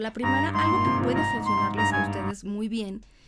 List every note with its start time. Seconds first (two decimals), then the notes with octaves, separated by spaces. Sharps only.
0.23 G2 A#5
0.55 G#2 C6
0.70 A#2
0.85 C3
1.01 F3
1.16 G#2 A#5
1.37 G#2
1.47 C6
1.57 G#2
1.77 G2 A#5
1.93 G2 G#5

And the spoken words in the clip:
La primera, algo que puede funcionarles a ustedes muy bien